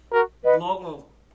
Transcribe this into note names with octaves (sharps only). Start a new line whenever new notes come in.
F#4 A#4
B4 D#5 F#5